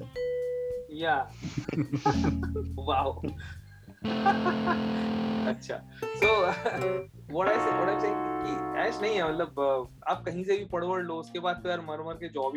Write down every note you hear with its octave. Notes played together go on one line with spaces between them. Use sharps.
B4
E1 F#3 A3 C#4
A3 C4
A4
A4 D5 D7
C3 F#3
D#4 F4 F#4 A4 C#5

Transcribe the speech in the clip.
है। या वाओ अच्छा. So what I what I am saying कि ऐश नहीं है मतलब आप कहीं से भी पढ़ वढ़ लो उसके बाद तो यार मर मर के जॉब